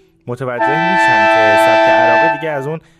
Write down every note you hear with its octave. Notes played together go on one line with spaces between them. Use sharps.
E4 E5 G5 A5